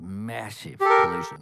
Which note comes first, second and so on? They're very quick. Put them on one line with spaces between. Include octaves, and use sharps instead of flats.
G4 A4 A#4